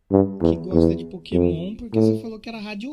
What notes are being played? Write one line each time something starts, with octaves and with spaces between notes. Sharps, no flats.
G2
E2
E2
F2
A2